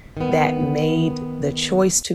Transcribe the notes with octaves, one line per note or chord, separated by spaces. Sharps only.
D#3 B3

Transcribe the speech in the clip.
that made the choice to